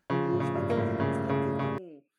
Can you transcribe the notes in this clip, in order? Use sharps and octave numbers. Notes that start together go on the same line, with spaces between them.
C#3 F3
A2
C#3
G2
A#3
A2
A2 C#3
C#3
C#3